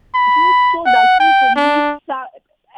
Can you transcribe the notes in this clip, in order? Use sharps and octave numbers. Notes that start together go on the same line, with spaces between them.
B5
F#5
G5
D4